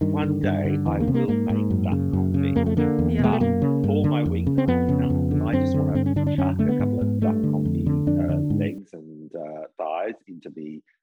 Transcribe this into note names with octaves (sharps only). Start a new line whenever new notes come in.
G2 D#3
D3
G2
D3
E2 E3
A#3
C3
A#3
G#2 A#3
G#2
F#2
C#3
F#2
C#3
F2 A#3
A3
D3 A#3
E2
B2
G#3
A3
F#2 A#3
C#3
G2
D3
F2
C#3
C4
F2 B3
C#3
F2
D3
F#2 C4
D3
G2 C4
C#4
D3 D4
D4
F#2 C#4
D3 A3
B3
G#2
G#2
G2 A3
D3
F2
D3
F2 D4
D3
G#2